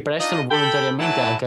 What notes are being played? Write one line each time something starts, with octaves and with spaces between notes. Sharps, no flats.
D4 D#4 F4 D#5
A4 G5 B5
E3 F#3 A3 E4 B4 A5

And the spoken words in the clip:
prestano volontariamente anche